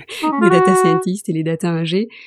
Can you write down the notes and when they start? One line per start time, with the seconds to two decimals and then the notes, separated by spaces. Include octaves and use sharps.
0.23 D#4
0.32 C#4
0.41 F4
0.50 F#4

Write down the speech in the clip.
les data scientists et les data ingé.